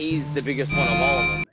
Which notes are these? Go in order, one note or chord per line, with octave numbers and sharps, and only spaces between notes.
D3
E1 D#3 F3 F4 D#6 D7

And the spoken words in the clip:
he's the biggest one of all of them.